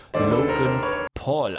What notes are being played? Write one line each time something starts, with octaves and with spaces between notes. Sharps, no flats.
D#2 D3 C5 D5
A4 B4
A#4 C5
A#4 C5
B4 C#5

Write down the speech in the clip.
Logan Paul.